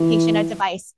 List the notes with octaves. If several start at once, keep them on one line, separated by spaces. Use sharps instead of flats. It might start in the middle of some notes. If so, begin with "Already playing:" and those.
Already playing: E3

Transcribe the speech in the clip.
patient a device.